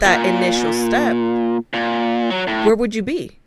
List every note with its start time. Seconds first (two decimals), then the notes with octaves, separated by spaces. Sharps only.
0.05 A#2
1.74 A#2
2.30 F#3
2.47 A2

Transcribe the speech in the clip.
that initial step, where would you be?